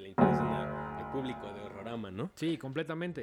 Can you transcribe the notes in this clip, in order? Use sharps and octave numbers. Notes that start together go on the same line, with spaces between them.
F#1 D2